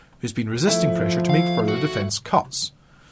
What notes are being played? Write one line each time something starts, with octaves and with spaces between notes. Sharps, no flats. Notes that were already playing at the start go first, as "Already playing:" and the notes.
F3 A3 E4
F5
F#4